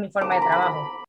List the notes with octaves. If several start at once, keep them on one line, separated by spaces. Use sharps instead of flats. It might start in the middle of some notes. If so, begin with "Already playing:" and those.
D6
A#5
B5
B5
B5